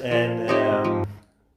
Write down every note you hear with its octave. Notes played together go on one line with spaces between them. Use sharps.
F3
C4 D#4 G4
F3